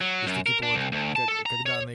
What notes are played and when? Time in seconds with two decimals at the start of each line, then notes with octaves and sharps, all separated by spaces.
0.01 F#3
0.27 F#2
0.46 A#4
0.63 D4
0.75 C2
0.92 D2
1.16 A5
1.28 A4
1.46 A#5
1.66 C#5